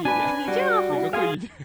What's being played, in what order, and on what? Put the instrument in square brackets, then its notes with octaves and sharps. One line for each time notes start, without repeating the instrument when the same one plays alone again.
[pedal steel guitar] D4 B4 [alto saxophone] G#5
[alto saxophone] G3 [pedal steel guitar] F#4
[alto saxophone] G#4 [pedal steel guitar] F5 G#5 C6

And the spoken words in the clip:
你这样好，哪个贵一点？